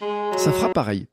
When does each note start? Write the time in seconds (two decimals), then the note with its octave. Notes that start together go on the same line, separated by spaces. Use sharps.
0.01 G#3
0.32 F#3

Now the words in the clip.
ça fera pareil.